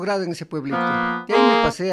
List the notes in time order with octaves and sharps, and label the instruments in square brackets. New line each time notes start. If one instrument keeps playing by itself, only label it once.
[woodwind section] F3 A#3 B3
[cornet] A#3 [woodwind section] G#4 C6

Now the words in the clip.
grado en ese pueblito. De ahí me pasé